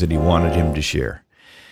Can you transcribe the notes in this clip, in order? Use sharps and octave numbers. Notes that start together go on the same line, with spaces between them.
F#2 G#3 C4 C#4 F4 D5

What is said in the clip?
that he wanted him to share.